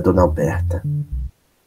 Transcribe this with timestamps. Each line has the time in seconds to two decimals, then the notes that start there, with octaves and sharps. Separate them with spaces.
0.16 D#2
0.39 D#3
0.54 F2
0.84 D3
1.12 B1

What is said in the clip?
Dona Alberta.